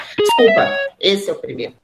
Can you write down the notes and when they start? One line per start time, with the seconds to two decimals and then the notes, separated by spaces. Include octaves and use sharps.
0.20 G#4
0.29 A#5
0.39 D#5
0.49 E5
0.58 C#5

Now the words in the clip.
Desculpa, esse é o primeiro.